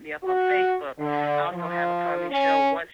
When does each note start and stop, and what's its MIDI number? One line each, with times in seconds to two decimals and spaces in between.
0.24 0.75 66
0.99 1.41 50
1.52 2.24 53
2.30 2.71 61